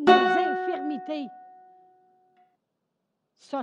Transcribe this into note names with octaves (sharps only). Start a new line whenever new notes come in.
F#4 F#5